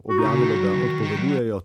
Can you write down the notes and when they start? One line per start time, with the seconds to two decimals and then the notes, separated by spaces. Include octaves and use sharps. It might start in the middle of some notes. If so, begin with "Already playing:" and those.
0.09 F#4
0.19 D#4
0.24 C#3 F#4
0.39 D#3
0.56 F#3
0.74 C#3
0.78 D#3
1.02 D#3
1.17 F#3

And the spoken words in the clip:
objavilo, da odpovedujejo